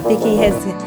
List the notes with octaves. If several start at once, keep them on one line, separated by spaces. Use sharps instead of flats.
A#2
G#2
A#2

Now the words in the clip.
Becky has